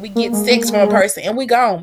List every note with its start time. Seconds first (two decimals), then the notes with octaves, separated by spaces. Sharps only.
0.16 A#3
0.33 G#3
0.50 A#3
0.68 G#3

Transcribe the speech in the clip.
We get sex from a person and we gone.